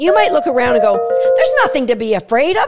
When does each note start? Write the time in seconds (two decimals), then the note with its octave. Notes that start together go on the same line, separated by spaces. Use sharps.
0.07 D#5
0.18 F5
0.71 D#5
0.79 F5
0.94 A#4
1.10 C5
1.25 C5